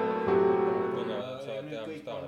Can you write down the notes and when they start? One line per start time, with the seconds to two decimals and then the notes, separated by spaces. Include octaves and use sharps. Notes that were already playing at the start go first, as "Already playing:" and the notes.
Already playing: A2 F#3 A3 C4 F#4 A4 B4
0.27 A2 F#3 A3 C4 F#4 G4